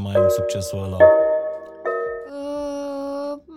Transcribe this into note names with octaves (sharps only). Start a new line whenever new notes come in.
F#4 A#4 C#5 D5
E4 G4 A#4 C#5 D#5
F#4 A#4 C#5 E5